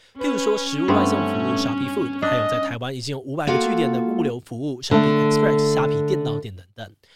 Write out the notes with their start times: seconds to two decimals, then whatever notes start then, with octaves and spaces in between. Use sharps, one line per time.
0.20 C#4 B4
0.88 G2 A3 B3 C4
2.22 D4 D#5
3.47 A#3 F4 F#4 A4 F5
4.91 D3 A3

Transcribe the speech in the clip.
譬如说食物外送服务 Shopee Food，还有在台湾已经有五百个据点的物流服务 Shopee Express、虾皮电脑店等等。